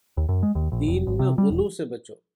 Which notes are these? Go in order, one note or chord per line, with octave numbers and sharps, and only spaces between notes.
D#2
F#2
G#3
D#2
A#1
F1
G#1
C3
G3
E1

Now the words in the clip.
دین میں غلو سے بچو،